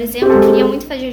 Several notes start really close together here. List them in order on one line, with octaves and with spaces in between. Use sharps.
G4 C4 A4 G#3